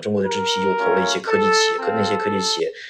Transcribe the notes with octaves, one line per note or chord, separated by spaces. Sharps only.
A#4
A3 C#4 F4
A4
C4 F4 A4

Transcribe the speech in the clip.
中国的 GP 又投了一些科技企业，可那些科技企业